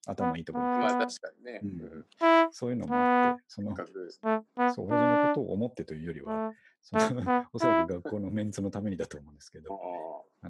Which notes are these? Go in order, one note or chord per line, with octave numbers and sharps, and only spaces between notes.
B3
B3
E4
B3
A3
B3
D4
A3
A3
B3
E4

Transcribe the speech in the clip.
頭いいとこ行くと。まあ確かにね。ううんん。そういうのもあって、その、学そう、親父のことを思ってというよりは、その、おそらく学校のメンツのためにだと思うんですけあど、あ。